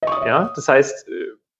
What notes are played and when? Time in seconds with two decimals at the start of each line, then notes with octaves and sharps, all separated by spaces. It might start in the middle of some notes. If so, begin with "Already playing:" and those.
0.03 D#5
0.07 C#6
0.12 D#6
0.17 C#5
0.21 E5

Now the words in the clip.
ja, das heißt, äh,